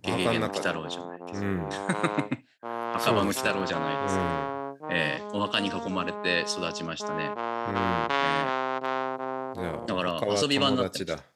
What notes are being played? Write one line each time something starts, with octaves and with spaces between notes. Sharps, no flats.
G#2
G2
F2
F2
G2
G#2
A#2
C3
C#3
D#3
G#3
A#3
G#3
G#3
A#2
A#2
C#3
C3
C3
C3
A#2